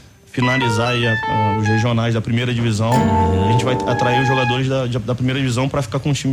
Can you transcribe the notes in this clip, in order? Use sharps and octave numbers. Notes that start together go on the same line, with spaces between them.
B5
A#4
E6
A5
A4
G#5
G2 D#3 A3 A#3 A5
G#5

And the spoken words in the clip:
finalizar aí os regionais da primeira divisão. Uhum. A gente vai atrair os jogadores da, da primeira divisão para ficar com um time